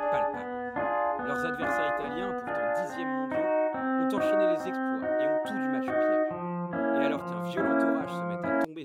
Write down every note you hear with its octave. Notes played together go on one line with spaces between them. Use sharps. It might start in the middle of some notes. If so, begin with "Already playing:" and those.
Already playing: D4 G#4
B3
D4 F4 G#4
B3
D4 F4 G#4
B3
D4 F4 G#4
C4
D#4 F#4
C4
D#4 F#4
C4
D#4 F#4
C4
D#4 F#4
F3
A#3 C#4 E4
F3
A#3 C#4 E4
F3
A#3 C#4 E4